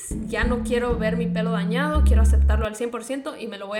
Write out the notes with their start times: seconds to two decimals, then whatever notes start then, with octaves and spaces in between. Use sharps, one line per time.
0.11 A3
0.43 A3
0.90 F3
1.95 C#2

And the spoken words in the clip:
Ya no quiero ver mi pelo dañado, quiero aceptarlo al 100% y me lo voy